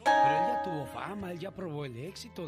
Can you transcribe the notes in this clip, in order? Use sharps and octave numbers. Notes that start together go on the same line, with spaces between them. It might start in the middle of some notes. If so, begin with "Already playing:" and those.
C#4 D#4 G#5